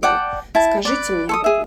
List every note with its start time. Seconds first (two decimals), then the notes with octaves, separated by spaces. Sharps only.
0.03 D5 F#5 G5 A5
0.55 E4 A5
0.85 B4 D5
1.29 A4 C#6 D#6
1.44 G#4 E5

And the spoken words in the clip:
далее. Скажите мне об этом.